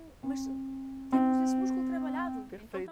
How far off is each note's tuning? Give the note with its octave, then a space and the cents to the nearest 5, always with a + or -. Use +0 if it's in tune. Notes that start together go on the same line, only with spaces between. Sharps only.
C4 +40
C4 -15